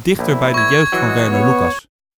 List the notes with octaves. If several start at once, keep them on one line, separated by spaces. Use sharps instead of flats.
A#1 E4
C#6 G#6
E3 F#3 G#3 F#4 D#5
B3 C#5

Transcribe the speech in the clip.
dichter bij de jeugd van Werner Lucas.